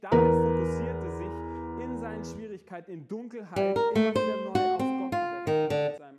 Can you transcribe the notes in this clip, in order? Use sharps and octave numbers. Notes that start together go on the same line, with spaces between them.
E2 A#4 B4 A#5
G3
A#4
A3
C5
F#4
C4
F4
D#3
D3